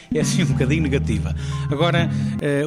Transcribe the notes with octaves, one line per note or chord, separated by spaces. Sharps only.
B3
C#3 G3 A#3
D#2
D#2
C#3
C#3
C#3
G2 G#3 B3